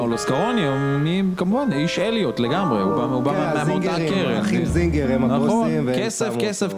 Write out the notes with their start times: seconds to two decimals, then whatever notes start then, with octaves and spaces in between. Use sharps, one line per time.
0.11 G#4 D5 D#5 F5 G#5
1.53 C5
1.71 E4
2.45 C#4 D4
2.68 A#3 D4
3.30 G4
4.09 F#3
4.69 D#2
5.05 A#3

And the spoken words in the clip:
פאולו סקרוני, הוא מ- כמובן איש אליוט לגמרי, הוא בא- הוא בא כן, מאותה הקרן. האחים זינגר הם נכון, הבוסים, והם כסף, כסף, אותו.